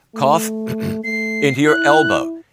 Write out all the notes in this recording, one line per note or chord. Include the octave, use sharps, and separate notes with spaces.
A3
A3 C7
E4 F#6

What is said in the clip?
Cough into your elbow.